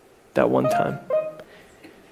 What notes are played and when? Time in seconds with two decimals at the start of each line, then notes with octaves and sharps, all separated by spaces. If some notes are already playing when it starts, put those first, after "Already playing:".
0.64 D#5
0.72 F5
1.10 C5
1.13 D#5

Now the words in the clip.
that one time.